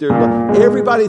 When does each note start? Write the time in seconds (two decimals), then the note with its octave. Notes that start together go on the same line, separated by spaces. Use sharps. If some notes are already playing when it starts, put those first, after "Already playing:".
0.10 A#2
0.49 G#3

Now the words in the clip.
they're. Everybody